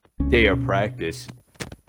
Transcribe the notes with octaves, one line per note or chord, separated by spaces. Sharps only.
C#2 C#4
B2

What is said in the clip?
day of practice